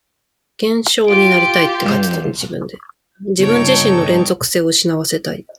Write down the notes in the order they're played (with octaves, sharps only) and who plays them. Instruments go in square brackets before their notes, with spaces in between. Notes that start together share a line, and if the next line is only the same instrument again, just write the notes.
[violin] F4 G4 [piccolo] D7
[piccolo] G6
[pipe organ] G2 D#4 A4 [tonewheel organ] C#3 [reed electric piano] B3 F4 [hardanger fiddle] C#5 G5